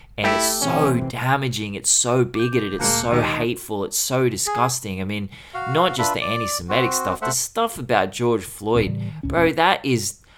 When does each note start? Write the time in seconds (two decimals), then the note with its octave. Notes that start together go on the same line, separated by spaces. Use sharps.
0.24 A3 E4 G4 A4
0.62 C3 E3 C4 C#4
2.35 D6 G6
2.80 D2 A#2 G#3 A#3 A5 F#6 C#7
3.11 D#3 G4 D#7
4.47 G#4
5.54 F#4 F5
5.99 D4 F4 B4 E5 B5
6.21 D5
6.69 C4 F#4
7.22 A3 C5 E5 F#5
8.75 D#1 C#2 A#2 C4
8.87 A2 C#3 E3 G3
9.09 D#3
9.23 C#2 A2 C#4
9.37 E1 A#2 C#4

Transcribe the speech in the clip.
and it's so damaging, it's so bigoted, it's so hateful, it's so disgusting. I mean, not just the anti-Semitic stuff, the stuff about George Floyd, bro, that is